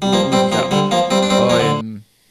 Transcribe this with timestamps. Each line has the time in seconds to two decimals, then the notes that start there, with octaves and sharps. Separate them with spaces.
0.02 G3
0.13 F3 A#3
0.32 G3 C4
0.52 F3 A#3
0.71 D3 G3
0.91 F3 A#3
1.11 G3 C4
1.23 D4
1.30 G3 C4
1.50 F3 A#3
1.60 D3